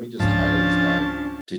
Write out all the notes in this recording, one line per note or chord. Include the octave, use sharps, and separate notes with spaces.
C#2 G#2 F3 C#4 D4 A5